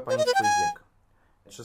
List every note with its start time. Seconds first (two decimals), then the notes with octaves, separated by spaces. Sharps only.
0.09 C5
0.18 D#5
0.26 B4
0.34 G5
0.43 G#5